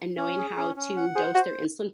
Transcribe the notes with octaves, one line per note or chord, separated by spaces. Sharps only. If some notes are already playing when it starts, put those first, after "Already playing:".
C#4
G#4
C#4
C#4
F#5
G#4 C5
F#4 C5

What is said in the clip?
and knowing how to dose their insulin